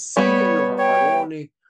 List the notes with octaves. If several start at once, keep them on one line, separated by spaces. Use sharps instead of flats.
G3 B3 C#5
C#5 G5